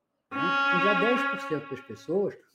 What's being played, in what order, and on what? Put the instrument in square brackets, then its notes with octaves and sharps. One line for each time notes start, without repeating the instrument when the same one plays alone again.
[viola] C#4